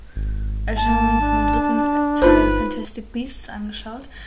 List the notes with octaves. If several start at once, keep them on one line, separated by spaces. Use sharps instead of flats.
G#1
A#3 A5
D4
G1 D#4 F4 B4 C5